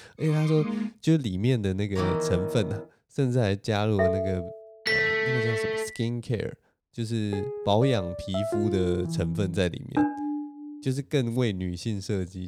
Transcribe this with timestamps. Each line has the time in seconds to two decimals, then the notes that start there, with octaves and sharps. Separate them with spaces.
0.15 D#4 C6 D6 D#6 C#7
0.53 G#3 A#3
1.95 E2 D#3 A#3 C#5 A#5
3.99 A4 E5
4.87 A3 B6
7.33 G#4
7.81 D5
8.34 E5
8.52 F4
9.05 E3
9.97 D4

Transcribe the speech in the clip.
而且他说就是里面的那个成分呢、啊，甚至还加入了那个 呃那个叫什么 skin care。就是保养皮肤的成分在里面，就是更为女性设计。